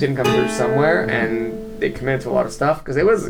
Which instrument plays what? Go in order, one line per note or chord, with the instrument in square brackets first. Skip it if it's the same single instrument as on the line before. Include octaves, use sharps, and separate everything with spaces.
[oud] A3 D#4 G#4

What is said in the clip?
didn't come through somewhere, and they committed to a lot of stuff because it was